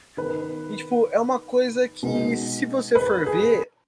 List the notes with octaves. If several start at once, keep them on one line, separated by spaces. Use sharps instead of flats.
D#3 B3 D#4 B4
B2 G#3 D#4
B4
G#4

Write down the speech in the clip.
e, tipo, é uma coisa que, se você for ver,